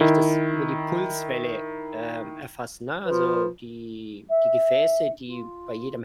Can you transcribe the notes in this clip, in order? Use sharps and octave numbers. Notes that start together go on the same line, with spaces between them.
D#3 E4
F3 B4
E5
F4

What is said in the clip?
ich das über die Pulswelle äh, erfassen. Ne? Also die, die Gefäße, die bei jedem